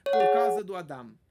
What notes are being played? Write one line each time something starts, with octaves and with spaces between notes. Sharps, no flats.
C#5
F#5
G#4